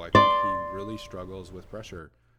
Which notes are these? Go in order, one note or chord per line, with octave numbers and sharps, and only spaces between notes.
D5 C6